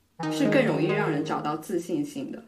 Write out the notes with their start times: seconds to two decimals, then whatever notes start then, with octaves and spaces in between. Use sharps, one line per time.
0.19 E3
0.23 D#3 D#4
0.45 G#3
0.67 F#3
0.89 G#3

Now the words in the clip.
是更容易让人找到自信心的。